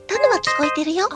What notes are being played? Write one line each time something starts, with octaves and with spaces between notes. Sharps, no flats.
G#4 C5
C5 D#5
C5 D#5